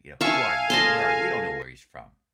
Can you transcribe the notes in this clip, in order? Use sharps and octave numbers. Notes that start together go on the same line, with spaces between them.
E5 F5 G#5 A5 C#6
C#2 A4 D#5 A5 C6 A#6 C7